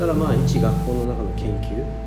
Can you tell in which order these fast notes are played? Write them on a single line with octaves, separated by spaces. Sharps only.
F#3 D#3 F3 C3